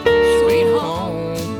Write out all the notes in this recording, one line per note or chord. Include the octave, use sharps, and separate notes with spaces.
A#4